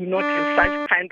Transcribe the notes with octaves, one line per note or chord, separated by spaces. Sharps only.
D4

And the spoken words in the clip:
not have such kind